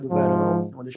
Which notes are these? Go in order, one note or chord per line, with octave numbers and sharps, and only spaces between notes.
G#2 F3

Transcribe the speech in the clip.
do verão, onde as